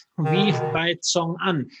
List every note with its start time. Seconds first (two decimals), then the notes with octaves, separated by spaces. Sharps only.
0.24 D#3
0.35 D3
0.52 B2
0.62 D#3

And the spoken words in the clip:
wie bei Zong An.